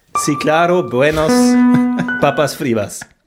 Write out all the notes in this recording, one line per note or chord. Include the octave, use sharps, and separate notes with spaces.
D6
B3
F#6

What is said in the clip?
Sí, claro, buenos, papas fritas.